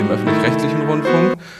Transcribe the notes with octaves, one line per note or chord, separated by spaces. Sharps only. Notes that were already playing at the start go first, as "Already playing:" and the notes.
Already playing: G3 D#4 F#4
D#3 A3 E4 A4
B3 F#4 C5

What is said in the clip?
im öffentlich-rechtlichen Rundfunk.